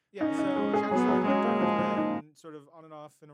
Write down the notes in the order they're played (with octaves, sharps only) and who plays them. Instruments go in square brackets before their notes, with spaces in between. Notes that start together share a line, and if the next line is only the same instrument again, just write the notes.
[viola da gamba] C#4 [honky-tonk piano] D#4
[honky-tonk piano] D#4
G#3
G#4
[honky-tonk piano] F#3 [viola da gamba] B3
[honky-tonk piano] F#3
[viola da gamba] G#3 [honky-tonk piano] C#4
[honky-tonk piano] A#3
F3
F3
D#4